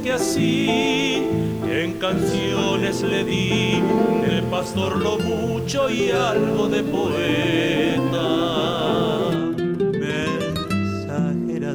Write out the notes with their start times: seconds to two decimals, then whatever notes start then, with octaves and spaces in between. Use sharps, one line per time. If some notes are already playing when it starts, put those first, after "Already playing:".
Already playing: D4
0.19 E4 G4
0.67 F4 A4
1.09 A4
1.14 E4 G4
1.62 E4 G4
2.09 G3 A#3
2.56 F3 A3
3.03 F3 A3
3.50 F3 A3
3.73 F3
3.81 G3
3.89 A3
3.98 G3 A#3
6.34 A3 C#4
7.29 D4
7.42 E4
7.55 A#3 D4
7.69 C#4
7.76 A#3 D4
8.24 E4 G4
8.55 G3 A#3
8.78 A#3
8.87 F3 A3
9.18 G3